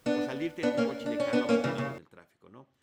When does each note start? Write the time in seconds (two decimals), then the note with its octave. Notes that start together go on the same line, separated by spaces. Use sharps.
0.06 B3 D4
0.63 B3 D4
0.77 A#3 C#4
1.06 D4
1.20 C#4
1.33 B3 D4
1.49 A#3 C#4
1.64 C#3 E3
1.78 C#3